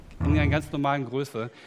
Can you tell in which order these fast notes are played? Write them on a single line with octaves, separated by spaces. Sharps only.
E2 A2 D3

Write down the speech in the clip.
in einer ganz normalen Größe.